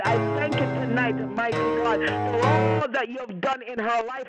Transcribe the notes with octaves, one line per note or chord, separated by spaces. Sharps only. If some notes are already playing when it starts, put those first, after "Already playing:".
A2 C#3
E2 C3
D#2 D#3
G#2
A2 F#3 C4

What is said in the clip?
I thank you tonight, mighty God, for all that you have done in her life